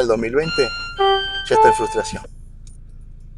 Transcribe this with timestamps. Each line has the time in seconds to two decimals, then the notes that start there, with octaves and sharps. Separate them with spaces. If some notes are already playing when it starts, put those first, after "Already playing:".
0.45 F6
0.99 G4 G6
1.54 A4 A5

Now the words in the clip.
el 2020, ya está en frustración.